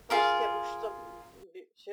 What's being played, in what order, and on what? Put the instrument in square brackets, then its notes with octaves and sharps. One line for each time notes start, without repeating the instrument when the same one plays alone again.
[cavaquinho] F4 G#4 A#4